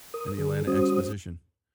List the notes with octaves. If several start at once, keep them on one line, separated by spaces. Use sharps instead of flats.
A#4 D#6
D3 G#4
G3 C#4 F#4 C5 D#6